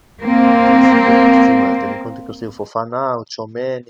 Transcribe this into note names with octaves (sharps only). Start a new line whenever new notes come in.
A#3 C4